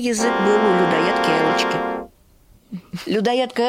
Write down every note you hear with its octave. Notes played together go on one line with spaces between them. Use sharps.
G3 A#3 C4 F4 F#4 A4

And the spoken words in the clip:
язык был у людоедки Элочки. Людоедка